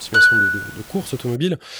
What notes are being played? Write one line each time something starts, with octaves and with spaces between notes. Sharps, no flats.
F#6